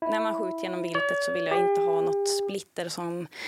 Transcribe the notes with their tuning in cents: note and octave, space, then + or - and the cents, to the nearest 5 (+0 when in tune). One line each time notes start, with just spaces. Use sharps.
E4 -5
C#5 +45
G4 +35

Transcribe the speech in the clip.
när man skjuter genom viltet så vill jag inte ha något splitter som